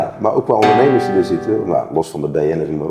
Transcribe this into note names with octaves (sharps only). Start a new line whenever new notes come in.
B2 G3 B3 G4 G#4 F#5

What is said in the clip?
Ja, maar ook wel ondernemers die er zitten, nou, los van de BN en maar